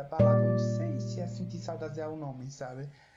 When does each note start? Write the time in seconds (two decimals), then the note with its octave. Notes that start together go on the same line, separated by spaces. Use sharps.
0.19 A#2 G3 D5